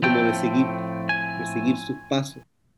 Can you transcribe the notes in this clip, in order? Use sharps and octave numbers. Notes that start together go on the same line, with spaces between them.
A2 F3 A3 C4 G5
G#5